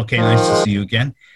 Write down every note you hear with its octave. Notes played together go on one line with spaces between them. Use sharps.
D#3 F3
G#3